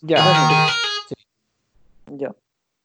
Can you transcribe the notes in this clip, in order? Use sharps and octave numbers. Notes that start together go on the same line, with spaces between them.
D#3 G#4
A#4
G#4
A#4
G#4